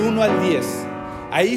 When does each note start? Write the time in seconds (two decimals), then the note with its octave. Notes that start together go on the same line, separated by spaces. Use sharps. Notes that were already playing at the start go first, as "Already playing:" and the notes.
Already playing: F#2 D#3 A#3 D#4 A#4
0.27 G#2 F#3 B3 D4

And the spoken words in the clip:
1 al 10. Ahí